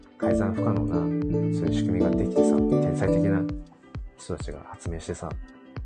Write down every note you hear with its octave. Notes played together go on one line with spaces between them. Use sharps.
A3 E4 D5
A2 A3 D4 B4 D5
E3 D4 A4
A2 E3 D4 A4
A2 A3 D4
F#3 B3 E4 A4 D5
A3 D4 F#4 A4 D5
D3 B3 F#4 D5
E3 D4 B4 D5